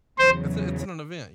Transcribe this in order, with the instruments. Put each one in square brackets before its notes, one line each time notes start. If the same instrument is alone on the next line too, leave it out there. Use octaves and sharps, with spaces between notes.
[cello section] E2 C#3 F#3 [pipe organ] C5